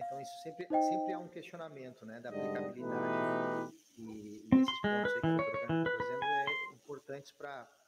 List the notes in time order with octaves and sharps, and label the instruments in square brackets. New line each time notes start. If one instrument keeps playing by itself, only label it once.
[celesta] F5
D#4 C5 D#5 G5
[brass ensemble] G#2 D3 G3 D#5
B2 E3 A3 D#4 G4 B4
[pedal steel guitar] C4
C6
G#3
B4
E3
C#5
C#5
E3
B4
B4
G#5
C6